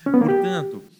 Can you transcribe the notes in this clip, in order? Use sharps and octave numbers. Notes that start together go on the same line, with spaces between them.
C#4
B3
A#3
G4